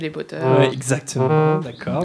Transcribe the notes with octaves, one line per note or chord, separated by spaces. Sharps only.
C3
C3
D#3